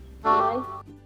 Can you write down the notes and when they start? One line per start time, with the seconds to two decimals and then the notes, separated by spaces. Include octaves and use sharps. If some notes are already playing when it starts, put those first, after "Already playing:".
0.24 A3 D4 F#4 A4
0.39 G4